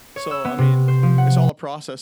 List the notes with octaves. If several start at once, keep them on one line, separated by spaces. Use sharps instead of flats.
C#5
E6
B3
C3
C5
F3
F#5